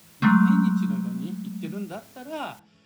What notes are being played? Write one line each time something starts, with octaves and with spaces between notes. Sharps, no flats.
F#3 G#3 A3